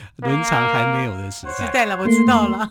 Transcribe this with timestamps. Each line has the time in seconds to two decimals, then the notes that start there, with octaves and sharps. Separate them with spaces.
0.24 A#3
1.45 C5 C#5 F#5
2.05 A3 A#3 C6